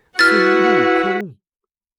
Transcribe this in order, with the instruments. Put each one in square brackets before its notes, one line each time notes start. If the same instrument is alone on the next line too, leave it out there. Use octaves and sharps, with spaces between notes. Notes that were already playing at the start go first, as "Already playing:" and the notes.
[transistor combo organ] E4 B4 [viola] F#4 F#5 [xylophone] F6 A6